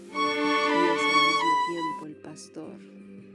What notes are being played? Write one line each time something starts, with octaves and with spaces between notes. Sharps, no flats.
D4 A4 C#6
C#6
B5
C#6
B5